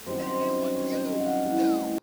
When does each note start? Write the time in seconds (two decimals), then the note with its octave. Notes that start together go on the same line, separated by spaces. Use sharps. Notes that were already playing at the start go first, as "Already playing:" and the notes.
0.06 F#2 D#3 G3 C4 C5
0.75 C#5
0.92 D#5
1.20 F#5
1.26 F5
1.43 A2 E3 G3 F#5